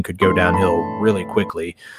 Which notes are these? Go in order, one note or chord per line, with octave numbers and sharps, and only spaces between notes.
G2 E3 A3 C6
A5
B5
A5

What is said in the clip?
could go downhill really quickly